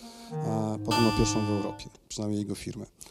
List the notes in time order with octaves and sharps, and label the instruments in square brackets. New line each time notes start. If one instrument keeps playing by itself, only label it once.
[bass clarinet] A#3
D#3
G#2
[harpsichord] D4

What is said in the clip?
E, Podobno pierwszą w Europie, przynajmniej jego firmy.